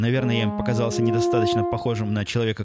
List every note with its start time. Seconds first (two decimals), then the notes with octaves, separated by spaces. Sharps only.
0.16 G#3
0.92 F4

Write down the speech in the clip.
наверное, я им показался недостаточно похожим на человека,